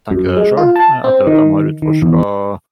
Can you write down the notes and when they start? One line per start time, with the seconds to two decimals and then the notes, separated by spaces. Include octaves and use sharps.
0.11 F#2
0.37 G#3
0.57 F4
0.76 A5
1.04 C4
1.27 D#3
1.82 D#3
2.02 E2